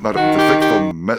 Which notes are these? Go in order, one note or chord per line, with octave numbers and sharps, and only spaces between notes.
D#3 F#4
G4
G4